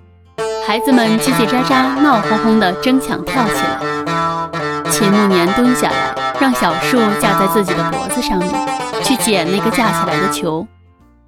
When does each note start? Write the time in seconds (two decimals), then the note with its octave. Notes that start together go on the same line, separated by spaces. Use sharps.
0.38 A3
0.92 G3
1.05 E3
1.18 D3
1.26 F3
1.31 E3
1.45 D3
1.58 E3
1.70 C3
1.83 B2
1.96 C3
2.12 E3
2.23 D3
3.27 F3
3.36 E3
3.46 D3
3.54 C3
3.81 D3
4.07 E3
4.53 E3
4.59 D3
4.85 E3
4.93 D3
5.01 E3
5.12 B2
5.30 B2
5.47 C3
5.65 D3
5.90 C3
6.16 C3
6.34 B2
6.52 B2
6.70 C3
6.82 D3
6.96 C3
7.09 D3
7.22 E3
7.68 D3
7.75 E3
7.92 C4
8.09 D4
8.41 D4
8.53 C4
8.67 C4
8.80 B3
8.93 A3
9.00 F3
9.05 G3
9.19 F3
9.33 D3
9.45 D3
9.58 E3
9.72 F3
9.84 E3
10.06 C3
10.11 D3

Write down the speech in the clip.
孩子们叽叽喳喳、闹哄哄地争抢跳起来。秦慕年蹲下来，让小树架在自己的脖子上面，去捡那个架起来的球。